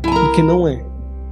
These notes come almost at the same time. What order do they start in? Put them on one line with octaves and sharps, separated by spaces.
E4 G#5 A#5 A#4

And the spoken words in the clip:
porque não é.